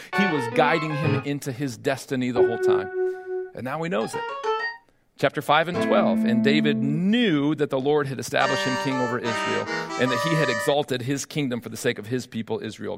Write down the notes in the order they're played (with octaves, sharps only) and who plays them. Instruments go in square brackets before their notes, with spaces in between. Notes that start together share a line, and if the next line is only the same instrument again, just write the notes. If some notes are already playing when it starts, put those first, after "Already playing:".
[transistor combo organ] F#4 C#5 D5 F#5 A5 C#6
A4 A#4
B3
E5 C6 C#6
C5 G#5
A2 C3 G#4 D#6
[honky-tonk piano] F#4
[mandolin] G#5
A#4
C#5
A4
A#5
[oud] A3 C4 E4
[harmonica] G3 D5 A#5
A4 D5
G3 D#4 E4
E3 G#3 A#3
E4 G4
D5 D#5 B5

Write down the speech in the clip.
He was guiding him into his destiny the whole time. And now he knows it. Chapter 5 and 12. And David knew that the Lord had established him king over Israel and that he had exalted his kingdom for the sake of his people, Israel.